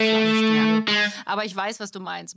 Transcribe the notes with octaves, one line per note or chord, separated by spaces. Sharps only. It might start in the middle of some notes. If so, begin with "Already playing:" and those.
Already playing: A3
G#3